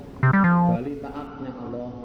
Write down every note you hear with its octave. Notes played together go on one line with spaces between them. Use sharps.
C3
G3
F3